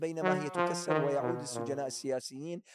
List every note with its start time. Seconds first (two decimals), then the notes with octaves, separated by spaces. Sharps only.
0.22 F#3
0.55 F3
0.88 D#3
1.21 B2
1.53 A#2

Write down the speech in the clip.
بينما هي تكسر ويعود السجناء السياسيين